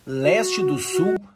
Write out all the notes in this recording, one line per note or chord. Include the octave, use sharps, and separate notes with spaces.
F#4
F#4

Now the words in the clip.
Leste do Sul